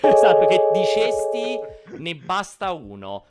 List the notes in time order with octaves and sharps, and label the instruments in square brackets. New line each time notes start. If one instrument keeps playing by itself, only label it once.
[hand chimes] G#4 A4 C#5 D#5 G#5